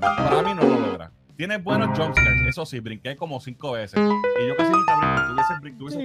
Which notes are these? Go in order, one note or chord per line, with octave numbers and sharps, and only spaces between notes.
F5 G5 D6 D#6 F6
C2 D#4
F#4 G4 A4 C5
A5
A#3 C4 C#4 F#4 G#4 B4
G#2 C3
C#2 B2 F6 A#6 D7
G#3
B5
B4
B4
E4
D#6
A5
C2
F6
A5